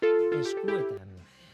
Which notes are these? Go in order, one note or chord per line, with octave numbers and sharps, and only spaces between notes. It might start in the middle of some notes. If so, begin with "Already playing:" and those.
F4 A4
F4 A4
G4
A4
E4 G4